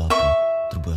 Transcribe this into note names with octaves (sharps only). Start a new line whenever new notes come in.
E5 C#6